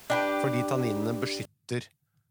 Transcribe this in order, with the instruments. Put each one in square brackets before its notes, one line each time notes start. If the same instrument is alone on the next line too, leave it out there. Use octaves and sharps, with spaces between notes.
[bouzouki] D4 G4 B4